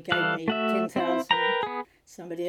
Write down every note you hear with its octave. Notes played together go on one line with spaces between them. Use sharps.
E3 G3 A4 F5 F#6
A3 F#4 E5
C4 E4 C5
A#4 B4 G5 A#5
B3 G#4